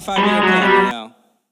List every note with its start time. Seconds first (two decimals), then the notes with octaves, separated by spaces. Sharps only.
0.18 G3
0.23 G#3
0.43 F#3
0.63 G3